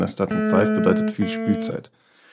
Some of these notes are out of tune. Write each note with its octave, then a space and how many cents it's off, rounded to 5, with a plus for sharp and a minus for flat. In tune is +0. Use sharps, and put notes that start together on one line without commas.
A3 -40
A3 +35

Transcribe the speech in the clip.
der Starting Five bedeutet viel Spielzeit.